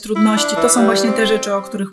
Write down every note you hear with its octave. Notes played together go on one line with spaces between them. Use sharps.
E4
D4
E3
G3
C4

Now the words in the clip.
trudności, to są właśnie te rzeczy, o których